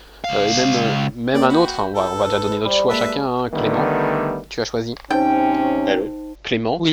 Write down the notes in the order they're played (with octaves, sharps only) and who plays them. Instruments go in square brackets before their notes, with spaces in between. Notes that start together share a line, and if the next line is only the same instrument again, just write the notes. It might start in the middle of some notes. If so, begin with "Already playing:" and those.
[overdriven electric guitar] C#2 F5
[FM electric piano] A#3 C#5 G5 [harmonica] D5
[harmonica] F#4 [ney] G5 [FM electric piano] B5 G6
[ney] F4 [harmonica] A4
[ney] B4
[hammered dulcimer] G3 [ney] C5
[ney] G#3 [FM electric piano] A#3 A4 A5 [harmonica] B4 E5
[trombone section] D3 D#3 G3 A3 B3
[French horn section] G#2 C3 C#4 [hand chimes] D#4 C5 [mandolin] G5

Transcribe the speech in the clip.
Euh, et même, euh, même un autre, enfin, on, va, on va déjà donner notre choix à chacun. hein. Clément, tu as choisi. Allô? Clément, Oui.